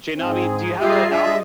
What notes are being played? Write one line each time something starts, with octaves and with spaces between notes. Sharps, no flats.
G#2 C4 G#4
G3 F4 G4 G#4 E5 A#5 C7
D4 D#5 E5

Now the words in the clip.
JNabe, do you have an album